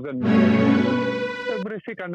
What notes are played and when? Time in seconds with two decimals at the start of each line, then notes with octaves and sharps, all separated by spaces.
0.19 G2 B2 A3 C#4 C#5
0.67 B4